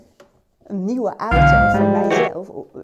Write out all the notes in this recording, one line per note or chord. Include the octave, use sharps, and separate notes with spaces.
B1 D3 E3 F5
G#2
G3 G#3
E3 F#4 G4 C#5